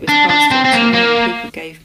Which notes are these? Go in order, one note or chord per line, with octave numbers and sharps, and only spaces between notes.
D4
D4
C4
C4
A#3
A#3